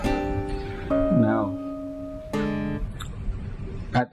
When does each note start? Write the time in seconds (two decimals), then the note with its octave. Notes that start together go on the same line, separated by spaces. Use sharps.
0.04 C4 D4 G4
0.90 C#4 D#5
2.33 D3 G#3 D6